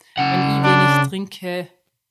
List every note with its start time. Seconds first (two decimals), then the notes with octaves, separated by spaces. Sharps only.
0.18 C#3 F#5
0.64 D4